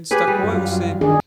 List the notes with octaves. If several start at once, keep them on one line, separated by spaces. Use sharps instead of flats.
G4 G#4 B4
G3
F#2 F4
D#3 D4 G#4